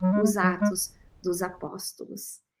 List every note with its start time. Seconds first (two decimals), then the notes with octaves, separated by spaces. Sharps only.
0.03 F#3
0.12 G#3
0.23 A3
0.43 F#3
0.62 G#3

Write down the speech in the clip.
os atos dos apóstolos.